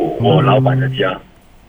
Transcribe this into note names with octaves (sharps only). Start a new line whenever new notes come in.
A#2
D#3
C3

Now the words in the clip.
我老板的家，